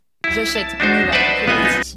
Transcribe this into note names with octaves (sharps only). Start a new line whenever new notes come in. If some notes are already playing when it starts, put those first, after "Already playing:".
E4
A5
D4 D#4 F#4 C5
B4 C5 D5 E5 F#5 A5
B3 F4 D#5 G#5
D#4